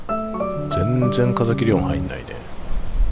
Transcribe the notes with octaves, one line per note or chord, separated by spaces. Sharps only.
A3 E5 E6
F#3 C#6
D5 D6
D3
E5 E6
D3
G3 D5 D6
G3
C#3
F#2